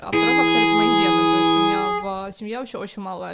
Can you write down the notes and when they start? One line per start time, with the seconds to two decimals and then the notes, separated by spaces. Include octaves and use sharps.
0.13 E3 G#4